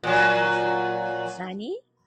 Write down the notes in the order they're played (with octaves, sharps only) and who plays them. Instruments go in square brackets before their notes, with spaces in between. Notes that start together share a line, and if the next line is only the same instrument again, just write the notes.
[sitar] A#2 F#3